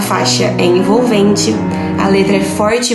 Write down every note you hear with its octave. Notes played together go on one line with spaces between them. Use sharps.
B2
B3
F#3
B3
C#4
E3
G#2
E3
F#2
D#3
F#2
D#3
F#2
G#3